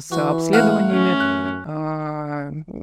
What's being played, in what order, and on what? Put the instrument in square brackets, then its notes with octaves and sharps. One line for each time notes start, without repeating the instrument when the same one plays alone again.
[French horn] E3 [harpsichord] F#4
[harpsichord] A1 A3 F5 [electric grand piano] F#5 F6 F#6
[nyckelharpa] C#4
[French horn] F#2 [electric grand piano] F#6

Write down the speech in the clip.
с обследованиями э,